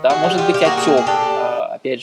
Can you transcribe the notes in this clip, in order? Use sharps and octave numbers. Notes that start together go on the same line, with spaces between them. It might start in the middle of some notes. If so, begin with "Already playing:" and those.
Already playing: D#3
F#4 G#4
G3
F4 G4
G4
A#3 F#4 G#4
F#4
G4
G#4
D4 G4 A4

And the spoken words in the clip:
да, может быть отек, э, опять